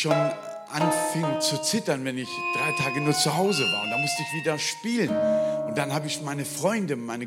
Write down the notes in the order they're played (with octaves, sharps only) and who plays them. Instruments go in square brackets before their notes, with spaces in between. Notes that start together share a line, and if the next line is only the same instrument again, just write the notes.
[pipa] G#3 E5
B2 F3 D#4 A4
D#4
[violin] F4 D#7
F#5
F6 E7
F5 E7
A#5
[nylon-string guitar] D2 D#4